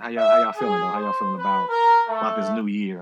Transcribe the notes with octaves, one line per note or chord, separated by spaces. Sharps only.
E5
G#4
C5
B4
A#4
A3